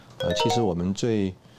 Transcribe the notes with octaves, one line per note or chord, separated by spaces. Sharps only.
C5
D#5
A#4 A#5
F#5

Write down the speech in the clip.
呃，其实我们最